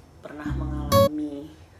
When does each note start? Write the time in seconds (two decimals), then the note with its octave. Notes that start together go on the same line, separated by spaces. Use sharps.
0.46 C2 D4
0.92 F#2 A2 C#4 C#5